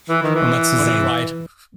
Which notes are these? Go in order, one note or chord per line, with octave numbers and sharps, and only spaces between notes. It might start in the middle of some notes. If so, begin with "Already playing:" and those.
E3
D#3
E3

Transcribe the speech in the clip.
Um mal zu Oder sehen. Ride.